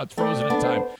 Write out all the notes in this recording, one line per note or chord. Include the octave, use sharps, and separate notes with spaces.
A3 C4 D5
D5
B3 D4
C5